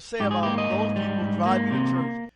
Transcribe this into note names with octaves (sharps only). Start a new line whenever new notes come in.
G#2 G4
G#4
A#3 G4
D#5
G#2
G3
G#2
A#3
C3
A#3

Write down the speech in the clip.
say about those people driving to church